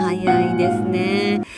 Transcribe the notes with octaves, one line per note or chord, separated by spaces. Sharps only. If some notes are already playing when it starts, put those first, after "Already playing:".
Already playing: G#2 F#3 G#5
A#2 F#5
G#2 F5
G#2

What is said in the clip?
早いですね。